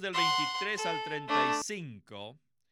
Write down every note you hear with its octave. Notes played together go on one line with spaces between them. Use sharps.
F#5 C6
A4
A3 D4